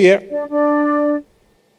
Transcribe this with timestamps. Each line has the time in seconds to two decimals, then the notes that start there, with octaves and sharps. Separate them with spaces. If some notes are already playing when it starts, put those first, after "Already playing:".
0.31 D4 D5
0.50 D4 D5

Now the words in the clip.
yeah.